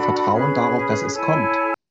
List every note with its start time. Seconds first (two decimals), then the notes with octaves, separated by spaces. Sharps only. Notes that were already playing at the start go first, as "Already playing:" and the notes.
Already playing: D4 F#4 A4 B5
0.30 C#4 G#4 B4
1.12 E4 A4 C#5 G#5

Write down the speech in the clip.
Vertrauen darauf, dass es kommt,